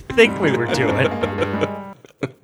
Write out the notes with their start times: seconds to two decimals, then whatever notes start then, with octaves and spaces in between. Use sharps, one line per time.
0.10 C4
0.25 G#2 G3
0.42 G#2 G3
0.46 G#3
0.58 F4
0.69 A#3
0.74 G#2
0.82 D4
0.90 G2 C4
1.05 G#3
1.11 A#3
1.21 G2
1.33 G#3
1.38 G2
1.53 G3 G#3